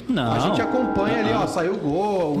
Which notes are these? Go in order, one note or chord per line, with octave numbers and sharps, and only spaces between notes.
D#3 G#3 C4 C#4 D#4 E4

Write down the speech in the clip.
Não. A gente acompanha ali, ó, saiu o gol.